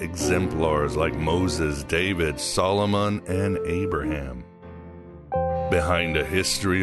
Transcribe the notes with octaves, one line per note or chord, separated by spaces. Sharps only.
A#2 D4 F#4
A4
D#4
E2 C5 G5